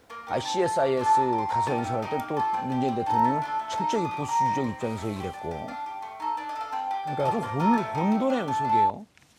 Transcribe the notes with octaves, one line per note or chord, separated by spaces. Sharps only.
A#3 A#4
D#4 G4 A#4
C4 A5
F4 A4
A#3
D4 F4 A4
A5
D4 A#5
G4
C6
A3 A#5
D#4 G4 A5
F5
A3 G5
D#4 G4
A#3
F4 A4
C4 G5
G4
C4
D#4 A4
A#5
A3 A5
D4 F4 A4
A3
D#4 A4
D4 D6
D#6
G4
D6
C4 A#5
D#4 G4
C4
D#4 G4
A3
C4 G4
D4
G4
D4 F5
G4
A3
D#4 A4
D4 D5
D#5
A4
F5
C4 G5
G4
D4
D#5
F4 A4
D5
A#3 C5
F4 A4 A#4
A5
A3 G5
D#4 G4
A3
D4 G4
A3 A5
D4 A4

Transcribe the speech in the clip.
아, CSIS 가서 연설할 땐 또 문재인 대통령은 철저히 보수주의적 입장에서 얘기를 했고 그러니까 아주 혼, 혼돈의 연속이에요.